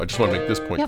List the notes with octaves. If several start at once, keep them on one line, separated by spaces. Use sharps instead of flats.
G3
F3
D#3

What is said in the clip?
I just want to make this point Yep.